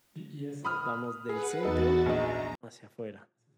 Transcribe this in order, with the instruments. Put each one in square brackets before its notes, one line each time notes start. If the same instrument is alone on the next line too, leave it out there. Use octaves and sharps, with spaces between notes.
[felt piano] B5 D#6 F6
[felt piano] G#4 [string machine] B4 F#5
[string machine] E2 F#4 A6 [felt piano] B3 D#4 A4
[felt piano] A#1 D#5 [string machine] A#5